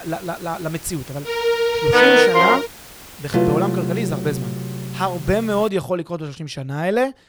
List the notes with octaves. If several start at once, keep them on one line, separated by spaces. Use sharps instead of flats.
A#4
D#3 B3
F#2 F3 C6
C3 F#3 A3 E4 F4 B4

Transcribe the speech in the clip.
למציאות. אבל 30 שנה בעולם כלכלי זה הרבה זמן. הרבה מאוד יכול לקרות ב-30 שנה האלה,